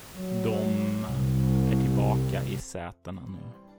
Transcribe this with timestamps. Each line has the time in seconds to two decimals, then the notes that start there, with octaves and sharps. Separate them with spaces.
0.14 F#3
1.05 C2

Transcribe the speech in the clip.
De är tillbaka i sätena nu,